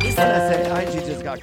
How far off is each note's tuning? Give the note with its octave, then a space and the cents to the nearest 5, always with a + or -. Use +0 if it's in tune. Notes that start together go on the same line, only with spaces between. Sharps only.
F3 -5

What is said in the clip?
this. What I say? IG just got